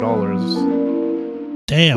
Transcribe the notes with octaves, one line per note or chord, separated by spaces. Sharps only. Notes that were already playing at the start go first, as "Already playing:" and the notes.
Already playing: B3
F#3
F#3
E4
A#3 C#4
D5
E4
E4
A#4
D4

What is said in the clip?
dollars, Damn.